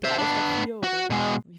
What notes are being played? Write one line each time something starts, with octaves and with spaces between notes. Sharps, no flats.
C5 E5
B3 D4
F#4
B2 G#3